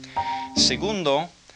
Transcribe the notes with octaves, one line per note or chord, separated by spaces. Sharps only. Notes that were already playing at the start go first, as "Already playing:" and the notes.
Already playing: C3
G5 A#5
D2 D3 G3 D4